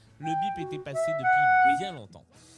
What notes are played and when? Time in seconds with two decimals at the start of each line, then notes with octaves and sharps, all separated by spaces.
0.24 G5
0.56 F#4
0.94 E5
1.23 F#5